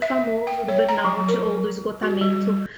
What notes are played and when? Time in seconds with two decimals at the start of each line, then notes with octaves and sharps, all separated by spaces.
0.02 E5
0.47 G5
0.68 C#5
0.89 A#5
1.05 F#3
1.29 A#4
2.02 F#4
2.21 G3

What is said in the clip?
famoso do burnout ou do esgotamento,